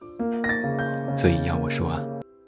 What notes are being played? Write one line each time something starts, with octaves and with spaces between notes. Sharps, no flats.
A#3
A#6
A6
C#3
G6
C#3
A#3
C#3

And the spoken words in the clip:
所以要我说啊，